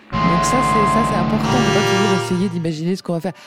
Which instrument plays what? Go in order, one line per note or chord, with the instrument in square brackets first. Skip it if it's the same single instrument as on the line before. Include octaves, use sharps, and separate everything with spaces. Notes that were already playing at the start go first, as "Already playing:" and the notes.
[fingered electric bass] A1 [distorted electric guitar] D2 G#3 [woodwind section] C#5 E5 C6
[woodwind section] A#2 [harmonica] G3 A#3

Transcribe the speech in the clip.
Donc ça, c'est ça, c'est important de pas toujours essayer d'imaginer ce qu'on va faire.